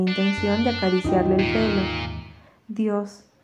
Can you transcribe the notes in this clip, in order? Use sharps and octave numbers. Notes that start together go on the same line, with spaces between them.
D4
F#2
D#2 G#2 E3 D#4 F4 G4
A#2